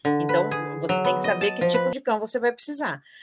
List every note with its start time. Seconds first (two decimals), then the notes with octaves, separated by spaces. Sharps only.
0.05 D3
0.29 B4
0.51 G#4
0.89 F#3
1.05 B3
1.24 D#5
1.41 A5
1.61 F3
1.74 B4